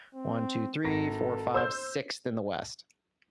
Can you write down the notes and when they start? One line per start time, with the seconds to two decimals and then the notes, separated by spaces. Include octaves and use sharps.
0.15 C4
0.84 G#1 A4 A#6
1.54 C5 E6 G6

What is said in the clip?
one, two, three, four, five, sixth in the West.